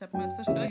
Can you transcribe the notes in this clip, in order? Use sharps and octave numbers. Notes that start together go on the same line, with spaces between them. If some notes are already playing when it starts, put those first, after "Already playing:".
F#2 G5
C#3 E3 E5